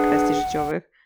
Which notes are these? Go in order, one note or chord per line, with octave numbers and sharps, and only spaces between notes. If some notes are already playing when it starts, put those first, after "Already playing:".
Already playing: D4 G#4 B4 F#5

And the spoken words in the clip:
kwestii życiowych,